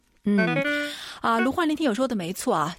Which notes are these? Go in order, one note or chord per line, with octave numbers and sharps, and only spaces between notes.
A3
B3
C#4
D4
F#4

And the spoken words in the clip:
嗯，啊，卢焕林听友说的没错啊。